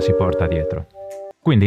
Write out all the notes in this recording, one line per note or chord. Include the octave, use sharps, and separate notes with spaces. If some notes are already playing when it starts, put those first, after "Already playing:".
Already playing: D4 G4 A#4 C#5
G4 D5 G5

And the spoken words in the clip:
si porta dietro. Quindi